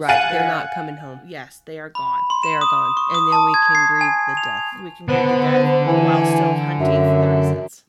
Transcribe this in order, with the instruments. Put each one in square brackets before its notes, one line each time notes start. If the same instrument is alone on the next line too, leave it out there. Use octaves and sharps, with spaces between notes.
[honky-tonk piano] F5 F#5 G#5 A6 D#7
[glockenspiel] B5
C6
E7
D#6
C#6
D#6
A5
G#6
C7
G#5
F7
[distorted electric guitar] D3 [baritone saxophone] B3 [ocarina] C5
[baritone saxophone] E3 [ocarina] G#5
[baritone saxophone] F#2 [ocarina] E5